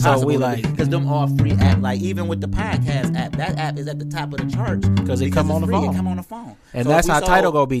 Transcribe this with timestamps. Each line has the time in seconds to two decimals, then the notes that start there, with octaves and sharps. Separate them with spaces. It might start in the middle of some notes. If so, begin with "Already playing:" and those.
Already playing: B2
0.64 D3
0.79 C#3
1.39 A2
1.50 G2
1.61 F#2
1.72 G2
2.59 F#2
2.73 B2
2.88 C#3
3.03 E3
3.18 D3
3.33 D3
3.48 D3
4.38 C#3
4.53 B2
4.67 G2
4.83 G2
4.97 F#2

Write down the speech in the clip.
So we like- because them all free app. Like even with the podcast app, that app is at the top of the charts 'Cause it because come it's on the phone. It come on the phone, And So that's if how sold- Tidal gonna be.